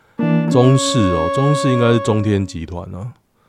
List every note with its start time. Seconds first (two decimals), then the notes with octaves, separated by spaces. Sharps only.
0.19 E3 A#3 D4
0.52 C#4 C#5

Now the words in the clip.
中视哦，中视应该是中天集团啊，